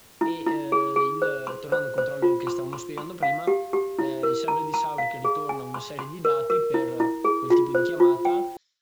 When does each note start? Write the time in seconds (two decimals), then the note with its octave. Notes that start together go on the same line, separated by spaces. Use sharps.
0.21 E4
0.46 E4
0.72 G#4
0.96 G#4
1.22 C5
1.47 C6
1.72 C5
1.98 C5
2.22 F4
2.47 C6
2.73 C6
2.98 C6
3.23 F5
3.47 G4
3.73 G4
3.99 E4
4.23 A#4
4.48 A#5
4.74 A#5
4.98 F5
5.25 G#4
5.49 G#5
5.74 C6
5.99 C6
6.25 A#4
6.50 A#4
6.74 E4
7.00 E4
7.25 G#4
7.50 F4
7.75 C5
8.00 F4
8.25 G5